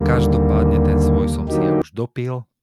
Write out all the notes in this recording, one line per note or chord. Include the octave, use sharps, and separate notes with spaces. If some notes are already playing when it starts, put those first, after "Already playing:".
Already playing: D#2 D3 G3 A#3
D3 F#3 A#3 D#4 G4